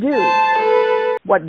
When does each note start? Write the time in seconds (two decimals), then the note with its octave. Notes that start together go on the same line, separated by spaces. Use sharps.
0.13 C5 A5
0.59 A4 B4